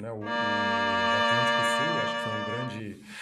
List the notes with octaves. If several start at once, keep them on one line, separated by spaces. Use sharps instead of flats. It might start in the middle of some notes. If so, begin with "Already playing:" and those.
A#3 D5